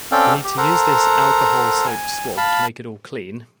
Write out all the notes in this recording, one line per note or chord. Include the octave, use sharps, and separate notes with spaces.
C4 C#4 A4 D5 F5 G5
G4
A4 A#4 C5 F#5 A#5
G#5
F5 A5 B5